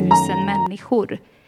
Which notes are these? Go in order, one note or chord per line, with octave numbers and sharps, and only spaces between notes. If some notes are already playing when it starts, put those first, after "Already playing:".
Already playing: F#2 D#3 F#3 A3 C#4
A#5